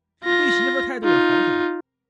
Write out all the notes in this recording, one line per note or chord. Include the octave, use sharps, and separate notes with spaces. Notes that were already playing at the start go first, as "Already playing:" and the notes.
F4 A#6
D#4 F4